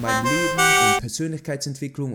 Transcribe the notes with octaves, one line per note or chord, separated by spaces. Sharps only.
C4
C5
G4 F#5